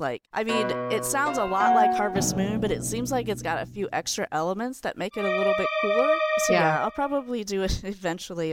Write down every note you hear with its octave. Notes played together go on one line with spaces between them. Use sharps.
B2
C5 F5
A#3 F#4
F#1 B1
D#5 D6